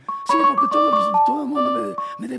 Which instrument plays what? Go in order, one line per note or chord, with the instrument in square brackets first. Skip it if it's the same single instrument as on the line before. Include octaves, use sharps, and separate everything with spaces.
[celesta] C#6
[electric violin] C#5 [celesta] B5
[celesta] C#6
D6
[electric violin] D5 [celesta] C#6
[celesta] C#6
A5
[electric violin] D5
[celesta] C#6